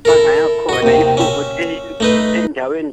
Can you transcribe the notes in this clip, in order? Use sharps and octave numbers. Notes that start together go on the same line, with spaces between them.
E4 A4 A#4
F#4 D#5
D#2 C3
C#4 E5
A3 D#4 B4